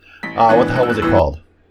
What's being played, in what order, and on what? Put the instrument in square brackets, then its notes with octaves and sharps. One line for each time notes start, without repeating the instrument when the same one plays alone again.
[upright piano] A1 B6
A2 E3 B3 D4 F#6
A1 F#6
E6
F#6
A2 E3 B3 E6